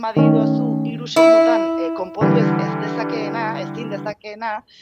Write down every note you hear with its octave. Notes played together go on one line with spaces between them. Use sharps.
D#3 A3 C#4
E4
D3 E3 G3